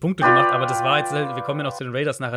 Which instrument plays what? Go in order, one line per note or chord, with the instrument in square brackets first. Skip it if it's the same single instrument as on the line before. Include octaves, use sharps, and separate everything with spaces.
[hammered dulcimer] F4 B4 D5 G5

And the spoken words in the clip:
Punkte gemacht, aber das war jetzt, halt, wir kommen ja noch zu den Raiders nachher,